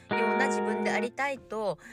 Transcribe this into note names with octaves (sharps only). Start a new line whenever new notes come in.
G#3 F#4 A#4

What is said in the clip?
ような自分でありたいと、